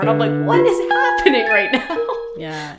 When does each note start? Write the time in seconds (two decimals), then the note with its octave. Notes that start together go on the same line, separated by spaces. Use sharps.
0.02 D3 B4
0.53 F4 G4 B4
0.91 G#5
1.46 A6 D#7
1.96 A#4